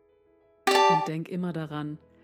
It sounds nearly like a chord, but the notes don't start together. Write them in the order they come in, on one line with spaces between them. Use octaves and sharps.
G4 D5 A5